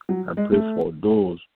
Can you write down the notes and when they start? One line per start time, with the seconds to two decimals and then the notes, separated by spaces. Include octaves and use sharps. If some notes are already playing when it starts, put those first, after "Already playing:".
0.09 F#3
0.37 G#3
0.52 A3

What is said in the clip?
and pray for those